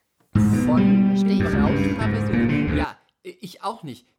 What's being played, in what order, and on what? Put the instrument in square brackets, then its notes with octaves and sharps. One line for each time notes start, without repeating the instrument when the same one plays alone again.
[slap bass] G#2
B2
G3
F#2
C#2
G2
G#2
A#2
D3
D2